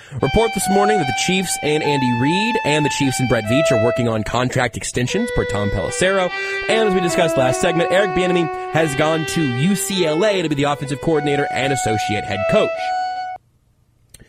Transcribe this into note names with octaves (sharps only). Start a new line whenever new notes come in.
G5
F#5
G5
G5
A5
A5
G5
E5
B4
G4
G4
F#4
E4
F#4
G4
A4
B4
B4
F#5
E5
F#5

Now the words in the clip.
report this morning that the Chiefs and Andy Reid and the Chiefs and Brett Veach are working on contract extensions per Tom Pelissero. And as we discussed last segment, Eric Bieniemy has gone to UCLA to be the offensive coordinator and associate head coach.